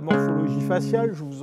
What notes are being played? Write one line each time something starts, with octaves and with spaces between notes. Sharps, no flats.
C#3 G#3